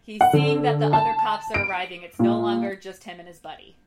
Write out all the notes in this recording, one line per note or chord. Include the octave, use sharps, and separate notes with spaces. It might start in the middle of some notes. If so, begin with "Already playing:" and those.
F#5
D3
A5
D7
A#2